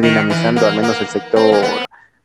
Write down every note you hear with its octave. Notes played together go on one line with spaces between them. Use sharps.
D#3
E3
A#3
A#3
C4
A#3
B3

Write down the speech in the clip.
dinamizando al menos el sector